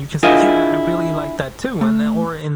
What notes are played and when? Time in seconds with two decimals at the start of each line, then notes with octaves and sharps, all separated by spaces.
0.23 D4 E4 F4 G#4 A#4 D#5
1.81 A3